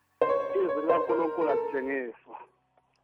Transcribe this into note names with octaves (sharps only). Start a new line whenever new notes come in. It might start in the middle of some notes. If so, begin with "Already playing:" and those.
C5
C#5
C#5
C#5
C5
A#4
A#4
A4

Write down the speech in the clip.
izwi likaNkulunkulu akuthengiswa.